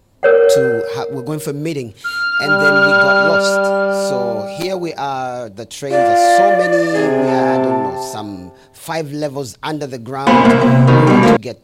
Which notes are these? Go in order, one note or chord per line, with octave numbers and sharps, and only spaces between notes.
A#4 C#5 F#5
F6
G3
F4 D5
C3 G#4
A5
F2 A#2 B3 C5 F#5 B5
C2 A#3 E5
C3
B2 D#3 D#4
B2 G3
F#2 D3 F3 A3 A#3